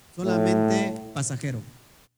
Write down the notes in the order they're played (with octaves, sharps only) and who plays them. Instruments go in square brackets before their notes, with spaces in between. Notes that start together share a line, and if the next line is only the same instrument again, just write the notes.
[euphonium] A2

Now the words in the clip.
solamente pasajero.